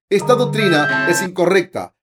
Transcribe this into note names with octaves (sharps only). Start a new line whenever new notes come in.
D3 G3 G#4
G#4 E5 G6
C4 E4 C#5 A5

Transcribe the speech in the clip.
Esta doctrina es incorrecta.